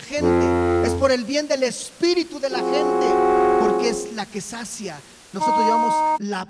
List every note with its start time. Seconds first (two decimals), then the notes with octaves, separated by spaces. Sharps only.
0.20 F2
2.51 F#3 C4 F4 F#4 G#4
5.40 D#4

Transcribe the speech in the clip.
gente, es por el bien del espíritu de la gente, porque es la que sacia. Nosotros llevamos la